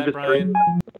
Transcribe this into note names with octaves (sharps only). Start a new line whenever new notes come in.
C#5
F#3
G#5
F3